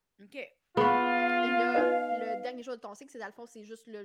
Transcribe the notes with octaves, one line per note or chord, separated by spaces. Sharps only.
B3 F4 G#4 F5 C#6
D#4 B4 D#5